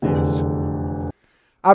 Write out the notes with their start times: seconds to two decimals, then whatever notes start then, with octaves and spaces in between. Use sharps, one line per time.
0.02 F1 E2 D3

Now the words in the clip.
this. I